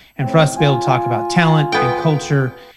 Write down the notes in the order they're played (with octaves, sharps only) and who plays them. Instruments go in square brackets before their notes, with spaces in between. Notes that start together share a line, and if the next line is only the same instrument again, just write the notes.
[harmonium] A2 C4
F4 G#5
[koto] B3 G5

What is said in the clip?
and for us to be able to talk about talent and culture